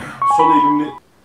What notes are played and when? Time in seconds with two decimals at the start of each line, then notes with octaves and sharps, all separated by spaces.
0.22 C#6
0.31 G#5
0.39 B5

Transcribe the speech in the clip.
sol eğilimli